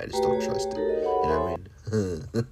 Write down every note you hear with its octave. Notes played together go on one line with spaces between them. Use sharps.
A3 F#4 G4 B4 G5 A#5
G#4 C#5
D#4 F#4 G4 A4 A#4
D#5
C#5 F#5 B5
A4 C5 E5 G#5 C6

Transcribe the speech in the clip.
I just don't trust it. You know what I mean?